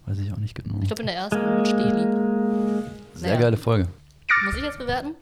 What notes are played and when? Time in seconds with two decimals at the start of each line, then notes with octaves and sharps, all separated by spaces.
1.32 G#3 A#3
4.29 D6 F6 A6 A#6 C#7 D7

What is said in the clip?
Weiß ich auch nicht genau. Ich glaube in der ersten mit Steli. Sehr naja. geile Folge. Muss ich jetzt bewerten?